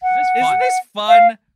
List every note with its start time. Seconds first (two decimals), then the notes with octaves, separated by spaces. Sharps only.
0.03 F#5
1.09 F5